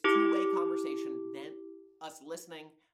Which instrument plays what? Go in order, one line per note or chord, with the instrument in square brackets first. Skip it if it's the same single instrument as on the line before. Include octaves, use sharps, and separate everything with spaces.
[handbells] E4 G4 D6